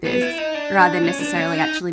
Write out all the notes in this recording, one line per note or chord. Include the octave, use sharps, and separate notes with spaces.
B3
E4
D#4
D4
D4
C#4
D4
C#4
D#4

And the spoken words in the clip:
this, rather than necessarily actually